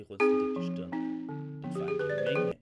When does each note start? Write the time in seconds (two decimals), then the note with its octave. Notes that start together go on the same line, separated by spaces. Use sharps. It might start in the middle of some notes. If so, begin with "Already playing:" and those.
0.20 C4 D#4 G#4
0.56 F3
0.92 C4 D#4
1.29 D3
1.64 F3 B3 D4
1.75 G4
1.88 G#4
1.99 D3 B4
2.10 D5
2.18 C5
2.27 B4
2.35 F3 B3 G#4